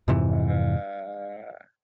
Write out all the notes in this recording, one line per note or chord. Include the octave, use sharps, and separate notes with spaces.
F2 G#2 C3 E3